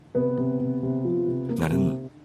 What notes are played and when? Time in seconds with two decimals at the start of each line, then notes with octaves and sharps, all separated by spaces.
0.15 C3 B3 B4
0.38 C3
0.60 C3
0.83 C3
1.05 F3
1.28 C3
1.49 A#3
1.72 C3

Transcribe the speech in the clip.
나는